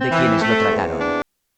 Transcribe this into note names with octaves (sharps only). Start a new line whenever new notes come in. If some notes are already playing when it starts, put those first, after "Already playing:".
Already playing: C4
E3
A3
E2
D4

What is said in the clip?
de quienes lo trataron.